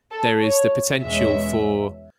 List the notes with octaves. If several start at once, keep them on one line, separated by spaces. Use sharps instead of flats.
A4
C#5
E2 B2 G#3 C#4 E5